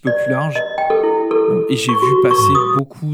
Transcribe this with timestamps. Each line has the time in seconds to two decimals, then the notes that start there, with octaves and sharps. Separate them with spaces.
0.07 D5
0.56 D#5
0.78 G5
0.90 A4
1.03 E4
1.31 A4
1.89 C#6
2.02 F#4
2.31 C#6
2.55 D#6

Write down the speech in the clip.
peu plus large. Et j'ai vu passer beaucoup